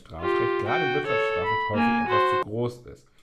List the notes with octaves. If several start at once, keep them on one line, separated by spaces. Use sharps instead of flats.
F4 G4
F#4 G5
A4 C#5
B5
A#3 G#5
F#4 C5